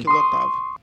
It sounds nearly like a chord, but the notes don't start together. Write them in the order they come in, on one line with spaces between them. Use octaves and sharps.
C6 D#6 C#6